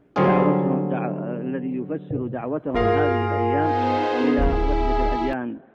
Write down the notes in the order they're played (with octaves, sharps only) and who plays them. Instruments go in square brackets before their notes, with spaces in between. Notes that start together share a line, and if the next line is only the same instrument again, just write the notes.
[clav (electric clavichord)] D3 F#3 G3 C4 F4 G#4
[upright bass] G2 [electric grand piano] F4 A#4 F5 [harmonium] G#4
[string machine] B3 D#4 C5
[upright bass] D1 D4 [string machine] E4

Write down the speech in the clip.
دعوتهم دع... الذي يفسر دعوتهم هذه الأيام إلى وحدة الأديان